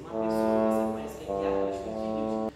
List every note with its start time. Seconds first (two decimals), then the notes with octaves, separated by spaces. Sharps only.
0.12 A2
1.28 G2
1.84 A2